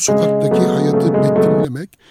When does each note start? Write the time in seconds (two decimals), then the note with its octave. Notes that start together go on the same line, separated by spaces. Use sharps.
0.08 C#3 G#3
0.51 F#3 A3 B3
0.93 C#3 A3
1.14 G#3
1.36 F#3 A3 B3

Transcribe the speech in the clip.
sokaktaki hayatı betimlemek